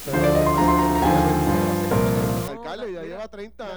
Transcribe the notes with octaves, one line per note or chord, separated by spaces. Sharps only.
D2 D3 F3 C5
D5
D#5
C6
D2 D3 F3 A#5
C6
A#5
A#5
D#2 D3 F3 G#5
G2 F3
C2 A#2 F3 A#4